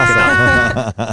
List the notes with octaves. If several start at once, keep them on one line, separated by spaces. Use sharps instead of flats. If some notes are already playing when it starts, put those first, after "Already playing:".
Already playing: F4
F#4